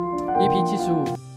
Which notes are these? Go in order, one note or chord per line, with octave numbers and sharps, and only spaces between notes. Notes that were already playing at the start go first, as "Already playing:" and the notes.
Already playing: F3 F4 C6
D4
F#5
A#3 G5
F3
F4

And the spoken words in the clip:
，EP 七十五，